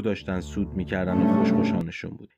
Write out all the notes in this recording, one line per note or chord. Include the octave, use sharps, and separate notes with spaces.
D2
G2 C3 F#3 A3 C#4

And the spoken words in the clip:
داشتن سود می‌کردن و خوشخوشانشون بود.